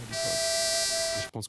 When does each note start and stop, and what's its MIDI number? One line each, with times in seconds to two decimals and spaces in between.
0.13 1.25 67
0.13 0.84 76
0.90 1.21 76